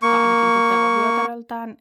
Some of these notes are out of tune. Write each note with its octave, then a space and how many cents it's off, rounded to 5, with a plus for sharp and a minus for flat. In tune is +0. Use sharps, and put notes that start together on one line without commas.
A#3 +0 C#6 +10